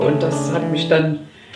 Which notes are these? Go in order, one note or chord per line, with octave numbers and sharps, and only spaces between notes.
C#3 A3
D4
E3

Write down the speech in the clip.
Und das hat mich dann,